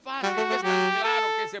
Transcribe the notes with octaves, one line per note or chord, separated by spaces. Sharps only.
G3 F#4
A3
A3
F#3 G4
A4